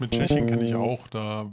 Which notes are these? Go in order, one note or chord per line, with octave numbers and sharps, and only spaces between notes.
A#2
F3
D3
A#2